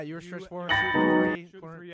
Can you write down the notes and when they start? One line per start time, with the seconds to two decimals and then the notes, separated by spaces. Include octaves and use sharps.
0.69 G5 B5 A6 A#6 C#7 F#7
0.94 F#3 G#3 B3 D#4